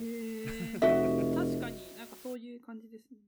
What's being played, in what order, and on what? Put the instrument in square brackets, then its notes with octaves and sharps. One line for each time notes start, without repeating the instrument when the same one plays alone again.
[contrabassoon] F1 [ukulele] F#4 D#5 E5